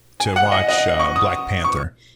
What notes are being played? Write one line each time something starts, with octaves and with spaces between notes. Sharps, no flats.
G#5
F#5
D#5
D#5
C#6
D#6
C#6